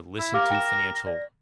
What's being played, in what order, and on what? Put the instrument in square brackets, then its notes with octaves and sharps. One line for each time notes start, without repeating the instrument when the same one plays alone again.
[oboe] E4
[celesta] G4 F5 D6 [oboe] A#4 [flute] A#5
[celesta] G5 E7 [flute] A#6
[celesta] D5